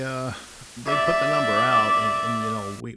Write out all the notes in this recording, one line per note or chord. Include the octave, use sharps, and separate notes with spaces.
D5 E5